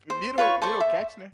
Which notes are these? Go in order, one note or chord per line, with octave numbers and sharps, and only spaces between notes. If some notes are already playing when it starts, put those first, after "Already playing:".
C5
F4 B4 C#5 C#6
A4 C5 D5 C#6
E5